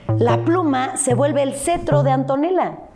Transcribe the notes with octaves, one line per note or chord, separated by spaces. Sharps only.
A2
A#2
B2
C#3